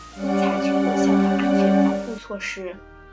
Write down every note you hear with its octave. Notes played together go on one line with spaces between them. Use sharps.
G3 C#4 D5 F#5